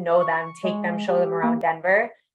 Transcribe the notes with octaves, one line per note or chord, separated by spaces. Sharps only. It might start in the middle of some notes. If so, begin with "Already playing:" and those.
C#6
G#3
G4
A#3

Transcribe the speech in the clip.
know them, take them, show them around Denver